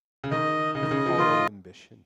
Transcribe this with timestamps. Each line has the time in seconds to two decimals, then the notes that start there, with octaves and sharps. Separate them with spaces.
0.24 C#3
0.31 D#3 D#5
0.75 C#3 D#5
0.83 D#3
0.91 C#3
1.06 F3
1.18 D#3 F4